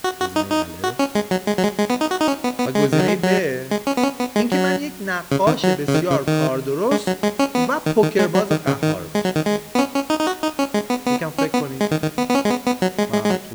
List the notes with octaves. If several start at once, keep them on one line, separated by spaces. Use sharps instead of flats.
F#4
F#4
D#4
D#4
F#4
C#4
G#3
F#3
G#3
F#3
G#3
G#3
B3
D#4
F#4
D#4
C#4
B3
B3
G#3
D#3
F#3
G#3
F#3
G#3
C#4
B3
C#4
B3
G#3
F#3
C#3
D#3
F#3
C#3
D#3
C#3
D#3
G#3
F#3
G#3
C#4
B3
D#3
D#3
G#3
F#3
D#3
C#3
D#3
G#3
F#3
D#3
G#3
B3
C#4
C#4
D#4
D#4
F#4
D#4
C#4
G#3
B3
B3
C#4
B3
G#3
D#3
D#3
B3
B3
C#4
G#3
B3
B3
F#3
G#3
G#3
G#3
F#3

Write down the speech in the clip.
گزینه الف و گزینه ب اینکه من یک نقاش بسیار کار درست و پوکرباز قهار باشم. یکم فکر کنید و تو